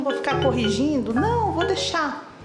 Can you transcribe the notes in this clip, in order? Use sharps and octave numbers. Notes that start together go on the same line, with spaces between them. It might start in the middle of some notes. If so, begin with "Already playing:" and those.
G4 A#4
F2 C3 D#3 F4 G#4
G4
G4
F2 C#3 F3
G4 A#4
C#5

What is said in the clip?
vou ficar corrigindo. Não, vou deixar.